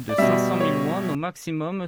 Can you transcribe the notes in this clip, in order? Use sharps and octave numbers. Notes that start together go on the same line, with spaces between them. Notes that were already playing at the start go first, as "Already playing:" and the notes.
D5
B2 G3 E5
C#5